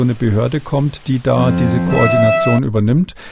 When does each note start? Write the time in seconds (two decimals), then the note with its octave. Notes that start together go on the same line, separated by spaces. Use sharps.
1.33 F2
1.94 E5